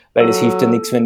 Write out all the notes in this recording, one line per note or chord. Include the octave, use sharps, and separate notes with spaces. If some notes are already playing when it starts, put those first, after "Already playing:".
F#3 A4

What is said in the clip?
weil es hilft ja nichts, wenn